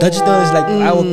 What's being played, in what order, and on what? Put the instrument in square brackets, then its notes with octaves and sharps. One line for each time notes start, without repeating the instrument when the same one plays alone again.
[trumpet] G4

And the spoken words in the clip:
Digital is like our mm.